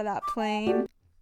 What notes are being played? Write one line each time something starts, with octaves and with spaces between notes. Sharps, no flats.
D6
G#5
A3 F#4 G4 D5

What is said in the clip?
of that plane